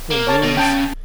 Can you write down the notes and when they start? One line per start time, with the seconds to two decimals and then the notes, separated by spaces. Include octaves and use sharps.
0.10 A#3
0.27 C#5 A5
0.42 B2
0.57 C#3 G5 A5